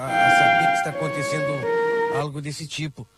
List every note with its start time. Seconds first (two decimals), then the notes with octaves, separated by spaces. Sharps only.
0.11 F5 G5
0.96 C#5
1.67 A#4